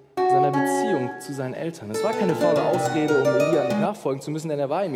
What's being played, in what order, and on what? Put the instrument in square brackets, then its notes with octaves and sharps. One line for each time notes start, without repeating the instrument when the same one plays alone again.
[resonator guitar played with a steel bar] F#4
C#4
[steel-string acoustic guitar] A4
B3
A#2
D4
D#3
C3
F#5
A#4
D5
D#5
F#4
G#3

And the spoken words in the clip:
seiner Beziehung zu seinen Eltern. Es war keine faule Ausrede, um Elia nicht nachfolgen zu müssen, denn er war ihm